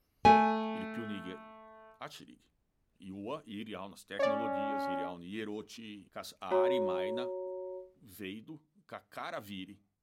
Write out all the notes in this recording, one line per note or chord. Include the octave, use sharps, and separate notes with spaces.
A3 G#5
C#4 C#5 D5
F#4 C#5 A#5